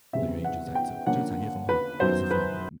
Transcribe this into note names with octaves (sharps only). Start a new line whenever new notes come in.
E2 C#3 E3 G3 C4 E5
F#5
G5
D3 F3 A#3 C#4 F#5
B4
F#2 D#3 F#3 B3 C5
B4